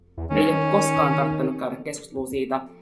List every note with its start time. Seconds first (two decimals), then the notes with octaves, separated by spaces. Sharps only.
0.18 E2
0.31 D#3 C#4